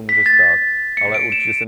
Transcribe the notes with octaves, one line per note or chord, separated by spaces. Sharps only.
B6
A6
C#7
D7
E7